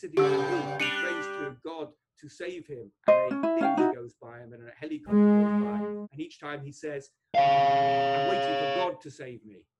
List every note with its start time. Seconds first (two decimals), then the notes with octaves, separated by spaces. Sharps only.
0.17 G2 C#3 G4 E6
0.80 G3 D4 C#7 D#7 F7
3.08 C5 D#5
3.31 C#4
3.43 E4
3.61 C#4 F5 G5
3.77 D#4 E4 F#4
5.10 G#3
7.35 C#5 F5